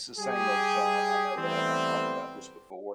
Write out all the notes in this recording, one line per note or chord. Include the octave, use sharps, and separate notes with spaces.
G3 G4 G#4
E3 G3 A3 B3 C4